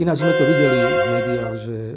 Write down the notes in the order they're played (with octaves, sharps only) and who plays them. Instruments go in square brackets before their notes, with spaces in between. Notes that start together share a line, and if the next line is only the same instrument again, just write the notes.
[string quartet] F#4 C5 F5